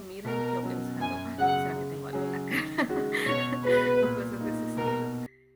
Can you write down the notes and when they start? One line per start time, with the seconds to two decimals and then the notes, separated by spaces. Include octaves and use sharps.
0.25 B2 A#4
0.63 F#3 C#4
1.00 F#2 G#5
1.38 C#3 F#3 F#5
1.76 C#3
2.13 F#3 C#4 G#4
2.51 D#3
2.89 G#3 C#4 F#4
3.26 B2 C#5
3.64 G#3 B3 F#4 B4
4.02 A#2
4.40 A#3 D#4
4.77 B2 A#4